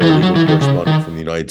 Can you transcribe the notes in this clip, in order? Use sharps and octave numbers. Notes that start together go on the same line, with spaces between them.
E3
D#3
F#3
E3
D#3
C#3
D#3